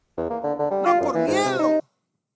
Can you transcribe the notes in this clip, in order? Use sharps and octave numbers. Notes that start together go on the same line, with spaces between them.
E2
A#3
D3
D3
G3
F4
F#2
E3
G#2
C3
D#4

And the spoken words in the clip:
No por miedo,